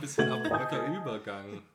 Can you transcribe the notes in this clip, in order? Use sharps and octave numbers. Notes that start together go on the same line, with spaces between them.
B2 A3 F#4 G#6 F#7
D#5 G#5 A5 D#6 G6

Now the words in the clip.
bisschen abrupter okay. Übergang,